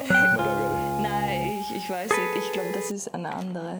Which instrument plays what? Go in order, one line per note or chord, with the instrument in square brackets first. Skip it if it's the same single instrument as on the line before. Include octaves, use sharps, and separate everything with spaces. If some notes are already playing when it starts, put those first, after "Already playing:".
[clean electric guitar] F#3 G5 [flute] F#6
[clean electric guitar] C#2 F4 [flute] G#5
[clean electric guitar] G#4 A4 B4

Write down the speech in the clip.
Hat man da gerade. Nein, ich, ich weiß nicht. Ich glaube, das ist eine andere.